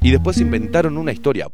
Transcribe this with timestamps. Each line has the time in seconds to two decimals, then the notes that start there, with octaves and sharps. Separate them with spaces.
0.02 E2
0.37 A#3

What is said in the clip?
Y después inventaron una historia.